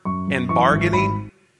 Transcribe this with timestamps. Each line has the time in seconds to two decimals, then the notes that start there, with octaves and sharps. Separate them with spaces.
0.05 F#2 C#6
0.27 F#2
0.49 E3 C#6
0.71 G#1
0.93 G#1 B5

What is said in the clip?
and bargaining,